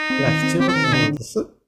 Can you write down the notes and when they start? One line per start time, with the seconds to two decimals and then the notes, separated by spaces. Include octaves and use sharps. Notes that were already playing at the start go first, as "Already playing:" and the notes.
Already playing: D#4
0.10 C4
0.26 D#3
0.43 C4
0.60 C4 G4
0.68 A4
0.76 D#3 A#4
0.84 A4
0.92 D3 D#4